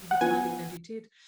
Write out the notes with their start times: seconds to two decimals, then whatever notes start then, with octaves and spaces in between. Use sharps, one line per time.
0.11 F#5
0.21 F3 B3 G#5